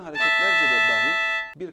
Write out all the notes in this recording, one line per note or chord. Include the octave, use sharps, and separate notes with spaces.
E5 A5